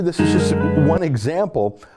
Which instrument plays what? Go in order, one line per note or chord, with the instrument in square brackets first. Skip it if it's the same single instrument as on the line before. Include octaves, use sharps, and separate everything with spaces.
[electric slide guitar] F#2 D3 G#3 [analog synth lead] D#4
[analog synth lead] A#4
B4